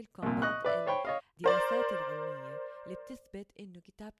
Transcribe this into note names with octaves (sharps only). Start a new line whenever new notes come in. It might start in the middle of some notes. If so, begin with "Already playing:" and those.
C2 A#2
D#5 C#6 F#6
B4 D5 E5
C5 C#5 G5 B5
C#5 D#5 F5
A#4 C5 D5